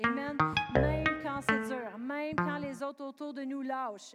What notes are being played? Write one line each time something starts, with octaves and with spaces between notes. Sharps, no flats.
A#3
D#3
G#5
C2
D#4
A3
F3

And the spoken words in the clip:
Amen. Même quand c'est même quand les autres autour de nous lâchent.